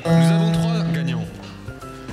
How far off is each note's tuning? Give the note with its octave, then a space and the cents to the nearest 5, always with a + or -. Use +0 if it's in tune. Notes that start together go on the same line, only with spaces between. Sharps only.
E3 +5